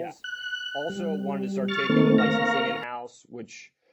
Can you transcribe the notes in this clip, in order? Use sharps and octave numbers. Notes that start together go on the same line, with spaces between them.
F#6
G3
C#6 F6 A6
D#3 A3 A#3 C4
A#4 F5 C#6 F6 A#6